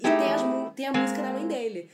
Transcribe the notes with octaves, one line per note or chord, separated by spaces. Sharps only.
A3 D#4 E4 G4 G#4
G#3 A#3 C4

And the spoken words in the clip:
E tem, as, tem a música da mãe dele.